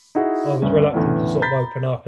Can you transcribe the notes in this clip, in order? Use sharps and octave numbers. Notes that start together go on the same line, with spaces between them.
D#4 E4 F#4 G#4
D2 G2 C#4
E2 A2 D3 B3 C#4
A#5 B5 G6 A6 B6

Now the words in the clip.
I was reluctant to sort of open up,